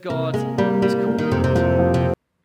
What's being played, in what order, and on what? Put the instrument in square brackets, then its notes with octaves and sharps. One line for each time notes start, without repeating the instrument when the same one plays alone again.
[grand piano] C3 [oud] A#3
[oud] G#3 [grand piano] A#3
[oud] G3 [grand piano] A#3
[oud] G3 [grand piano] A#3
[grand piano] A#3
[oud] D#3
[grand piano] F2 [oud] C3
[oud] C3
[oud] C3 [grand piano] F3
[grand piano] F3
[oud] C3